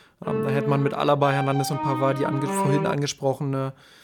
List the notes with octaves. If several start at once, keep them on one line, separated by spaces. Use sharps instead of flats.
A3
G5
D#4
G3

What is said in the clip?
Ähm, da hätte man mit Alaba, Hernandez und Pavard die ange vorhin angesprochene